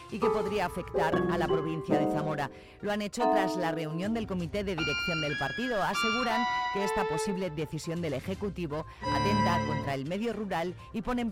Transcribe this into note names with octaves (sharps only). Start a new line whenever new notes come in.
G#4 A4 B5 D6 D#6
G4 G#4 C5 D5
C2 F3 F#4 C#6 G#6
G4 C6 F#7
G3 A3 D#4 C5 D#5 F#5
C4 D#4 A4 E5 F#5 A#5
F6 D7
G#6
D6 F6
F#5 B5
A4
D2 A2 D3 C5 B5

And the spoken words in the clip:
y que podría afectar a la provincia de Zamora. Lo han hecho tras la reunión del Comité de Dirección del partido. Aseguran que esta posible decisión del Ejecutivo atenta contra el medio rural y pone en